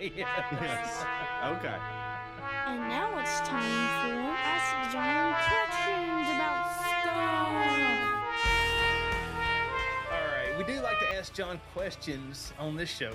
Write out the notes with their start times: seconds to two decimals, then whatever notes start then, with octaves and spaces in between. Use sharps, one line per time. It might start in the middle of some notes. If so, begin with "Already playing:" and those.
0.20 B3
0.57 A#3
0.93 B3
1.66 B3
2.39 C#4
2.76 D4
3.12 D4
3.49 C#4
4.21 C4
4.94 D4
5.31 E4
5.68 F4
6.04 F4
6.77 F4
7.13 F#4
7.49 G#4
8.23 A#4
9.32 A#4
9.68 C5
10.05 D5
10.78 D#5